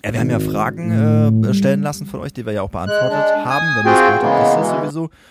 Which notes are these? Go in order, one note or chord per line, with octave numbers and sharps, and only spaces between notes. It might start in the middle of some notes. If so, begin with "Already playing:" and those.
G#1
A2
G3
G#3 F#6
G#3 D4
G#5 D#6
C4 F4 F#4 G#4 G5
C#3 E3 G#3 A#3 B3
B2 E3 G#3